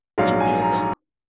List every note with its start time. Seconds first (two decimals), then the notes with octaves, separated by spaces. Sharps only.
0.18 A#1 G#2 F#3 F5
0.40 G#5
0.62 A#5